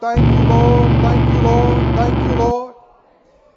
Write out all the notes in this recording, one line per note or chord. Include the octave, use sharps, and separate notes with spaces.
C#2 A#2 D#3